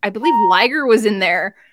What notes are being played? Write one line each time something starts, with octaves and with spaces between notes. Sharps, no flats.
A#5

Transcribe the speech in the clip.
I believe Liger was in there.